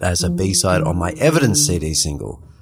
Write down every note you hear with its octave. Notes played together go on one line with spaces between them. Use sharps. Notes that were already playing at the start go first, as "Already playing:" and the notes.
F3
D#3
D3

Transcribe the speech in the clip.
as a B-side on my Evidence CD single,